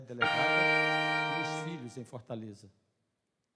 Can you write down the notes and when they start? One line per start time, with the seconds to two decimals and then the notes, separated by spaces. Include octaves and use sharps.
0.22 D3 D#3 A#3 A#4 G5 F6